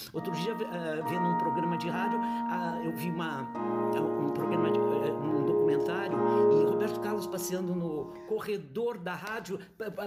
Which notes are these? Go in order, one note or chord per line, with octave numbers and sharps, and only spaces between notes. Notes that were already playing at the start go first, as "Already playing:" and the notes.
A#3 D#4 A#4
A#3 D#4 A#4
A#3 D#4 A#4
A#3 D#4 A#4
A#2 G#3 D#4 G#4
A#2 G#3 D#4 G#4
A#2 G#3 D#4 G#4
A#2 G#3 D#4 G#4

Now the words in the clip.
Outro dia, eh, vendo um programa de rádio, ah, eu vi uma um programa, de- eh, um documentário e Roberto Carlos passeando no corredor da rádio Pra